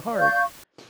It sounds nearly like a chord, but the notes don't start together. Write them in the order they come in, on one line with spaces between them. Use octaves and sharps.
D5 G6 F5 C#6